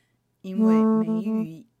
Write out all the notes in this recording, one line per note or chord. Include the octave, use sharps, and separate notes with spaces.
A3
A3
A3